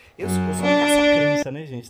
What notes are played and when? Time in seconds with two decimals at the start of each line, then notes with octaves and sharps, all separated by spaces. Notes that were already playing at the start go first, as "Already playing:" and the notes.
0.21 F#2
0.62 D4